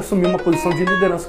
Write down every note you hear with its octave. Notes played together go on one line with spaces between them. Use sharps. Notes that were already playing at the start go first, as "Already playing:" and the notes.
D#5
B4
D#4
B5
C#5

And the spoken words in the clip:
assumir uma posição de liderança.